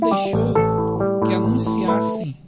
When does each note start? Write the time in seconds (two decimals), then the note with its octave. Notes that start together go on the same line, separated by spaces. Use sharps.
0.02 E4
0.11 G3 G4
0.33 A1
0.55 A1 A4
0.78 A2
1.00 G3
1.22 A2
1.44 A1
1.66 A2
1.88 A3 B4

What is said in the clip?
deixou que anunciassem